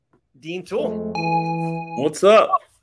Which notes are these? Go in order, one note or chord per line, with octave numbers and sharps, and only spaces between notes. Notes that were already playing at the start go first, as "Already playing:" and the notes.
F2 G#3 A3
E3 G#5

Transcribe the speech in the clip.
Dean Toole. What's up?